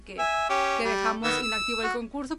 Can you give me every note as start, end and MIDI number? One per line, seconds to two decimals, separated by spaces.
0.19 0.49 76
0.19 0.49 80
0.49 0.79 61
0.49 0.79 67
0.84 1.12 55
1.24 1.38 51
1.24 1.38 59
1.24 1.38 88
1.43 1.82 88
1.84 1.93 66